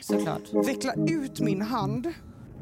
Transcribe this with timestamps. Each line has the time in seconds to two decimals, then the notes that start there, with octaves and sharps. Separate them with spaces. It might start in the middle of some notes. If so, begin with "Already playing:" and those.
0.09 G#3 D#4 G#4 C5
0.52 G#3 D#4 G#4 C5
0.95 D#3 G#3 D#4
1.38 D#3 G#3 D#4
1.81 C#3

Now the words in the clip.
Såklart. Vecklar ut min hand